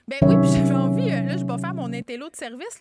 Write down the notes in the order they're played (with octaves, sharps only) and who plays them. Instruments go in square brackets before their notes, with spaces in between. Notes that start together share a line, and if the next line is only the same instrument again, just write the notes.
[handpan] C3 D#3 F#3 C#4 C#5 E5